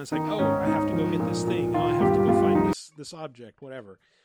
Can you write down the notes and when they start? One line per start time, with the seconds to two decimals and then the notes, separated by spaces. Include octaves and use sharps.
0.12 D#3 D#4
0.39 G#2 C#4
0.66 G#2 D#4
0.93 F3
1.20 A#2
1.47 A#2
1.74 D#3 F4
2.01 G2 G4
2.28 G2 F4
2.55 F3 D#4